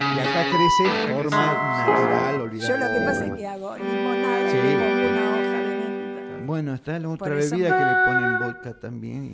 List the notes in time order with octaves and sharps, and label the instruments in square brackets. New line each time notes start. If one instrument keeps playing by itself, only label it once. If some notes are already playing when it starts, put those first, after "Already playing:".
[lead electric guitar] C#3
C#4 G#4
B5
G2 A3
[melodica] F#3 E5 C6 [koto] G#3
[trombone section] A#1 [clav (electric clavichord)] G#4
[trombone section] A2 [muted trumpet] G5
[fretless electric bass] B1 E2 G2
[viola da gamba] G3 B3
[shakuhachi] F#4